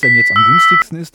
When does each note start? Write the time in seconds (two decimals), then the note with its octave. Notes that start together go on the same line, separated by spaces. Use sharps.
0.03 B6
0.36 E6